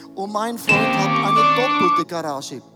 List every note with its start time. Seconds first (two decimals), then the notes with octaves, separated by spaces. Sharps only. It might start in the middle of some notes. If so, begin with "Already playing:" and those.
0.69 D#3 A#3 C4 C#4 G4 C5 E7
1.05 C#6 D6
1.38 D4